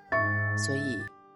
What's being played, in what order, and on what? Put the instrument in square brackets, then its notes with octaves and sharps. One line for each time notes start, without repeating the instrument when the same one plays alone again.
[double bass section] G#2 [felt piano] E5 C#6 [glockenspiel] A6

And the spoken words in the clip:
所以，